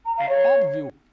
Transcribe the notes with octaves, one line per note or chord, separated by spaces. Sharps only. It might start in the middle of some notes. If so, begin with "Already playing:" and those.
A#5
F5
C#5